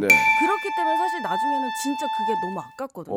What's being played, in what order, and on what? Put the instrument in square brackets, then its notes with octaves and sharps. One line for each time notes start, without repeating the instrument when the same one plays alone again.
[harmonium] A5 [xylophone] D7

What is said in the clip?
네, 네. 그렇기 때문에 사실 나중에는 진짜 그게 너무 아깝거든요.